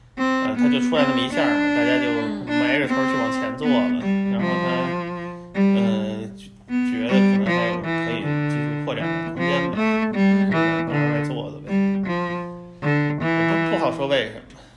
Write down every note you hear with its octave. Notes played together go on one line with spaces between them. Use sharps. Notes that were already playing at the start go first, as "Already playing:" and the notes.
C4
B3
C4
D4
D4
C4
B3
G3
F3
G3
B3
G3
F3
E3
D3
E3
F3
A3
G3
E3
D3
G3
F3
D3
E3